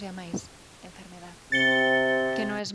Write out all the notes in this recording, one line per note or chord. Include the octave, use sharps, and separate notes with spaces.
C3 C4 A6 C#7 G7